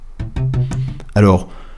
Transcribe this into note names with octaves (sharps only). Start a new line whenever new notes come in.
A2
C3
B2
C3
D3